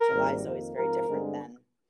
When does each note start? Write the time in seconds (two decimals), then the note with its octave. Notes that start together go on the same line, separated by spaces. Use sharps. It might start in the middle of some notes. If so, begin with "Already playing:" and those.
Already playing: A#4
0.11 G#1 G#2 G3 A#3
0.43 F2 D#3 A#3
0.75 G#2 F3 C4 A#4
1.08 G2 D3 G#3 C4